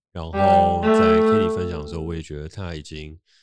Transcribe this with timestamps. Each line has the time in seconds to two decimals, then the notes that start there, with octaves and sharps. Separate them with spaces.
0.34 G3
0.83 A3